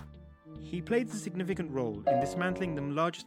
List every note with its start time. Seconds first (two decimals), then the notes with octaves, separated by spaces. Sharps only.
0.46 D#3
2.07 F#2 C#5 F5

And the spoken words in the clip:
He played a significant role in dismantling the largest